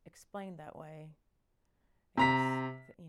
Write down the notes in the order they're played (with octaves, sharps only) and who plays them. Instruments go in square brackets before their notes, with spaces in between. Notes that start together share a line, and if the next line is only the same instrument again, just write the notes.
[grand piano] C3 A#5 B6